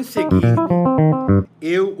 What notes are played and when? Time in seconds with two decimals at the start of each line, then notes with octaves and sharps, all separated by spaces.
0.17 D#4
0.31 F#2
0.43 A#2
0.57 E4
0.70 F3
0.85 C4
0.98 D#3
1.12 C4
1.28 G2